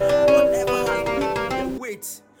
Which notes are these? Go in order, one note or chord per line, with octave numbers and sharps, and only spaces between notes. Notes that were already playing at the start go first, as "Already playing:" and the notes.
Already playing: C3 E3 G3
D4
C#4
B3
A#3
A#3
A3
A#3
C4